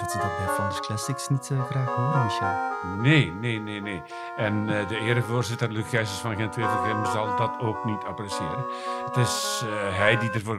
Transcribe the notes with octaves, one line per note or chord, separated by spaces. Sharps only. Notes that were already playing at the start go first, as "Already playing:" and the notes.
Already playing: F4
D#5
G#4 D5
D4 C#5
G#4
F4
B3
G#4 D5
B3 C#5
F4 A#4
C4 A#4
G#4
G#4
G#4
G#4
F4
F4 A#4
C4
C4
C4
G#4
G#4
B3
D4
B3
F#4 C5
C5
B3
A#4
B3
B4
D4
F#4
D4
B3 C#5
F#4
B3
G#3
G#3
D#4
G#3 C5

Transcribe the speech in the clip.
dat ze dat bij Flanders Classics niet uh, graag horen, Michel. Nee, nee, nee, nee. En uh, de erevoorzitter Luc Gijsens van Gent-Wevelgem zal dat ook niet appreciëren. Het is uh, hij die ervoor